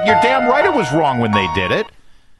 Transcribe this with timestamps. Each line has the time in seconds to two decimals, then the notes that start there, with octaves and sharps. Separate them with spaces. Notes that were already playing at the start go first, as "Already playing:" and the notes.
Already playing: D#5 F#5
0.08 F5 A5
0.62 F#5 A#5
1.33 A#5 C#6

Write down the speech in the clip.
You're damn right it was wrong when they did it.